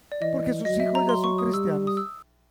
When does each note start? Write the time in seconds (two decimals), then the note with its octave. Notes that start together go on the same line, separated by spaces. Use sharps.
0.12 D5
0.21 E3 D#5
0.65 F#3 D#5
0.80 E5
0.95 A#5
1.09 C6
1.24 C#6
1.38 D#6
1.53 G3 E6
1.87 D#6
1.97 E6